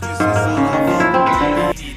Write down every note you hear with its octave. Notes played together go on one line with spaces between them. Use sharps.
A#3
G#2
A#3
C#3
D#3
F3
E4
C4
B4
D3
F3